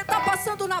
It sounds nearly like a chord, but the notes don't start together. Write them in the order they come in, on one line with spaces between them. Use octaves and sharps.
G5 B5 F#5 G4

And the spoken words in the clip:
está passando na